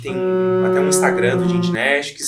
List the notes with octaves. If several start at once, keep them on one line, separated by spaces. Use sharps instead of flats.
F#3
F3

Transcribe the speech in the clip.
tem um- até um Instagram do Gymnastics.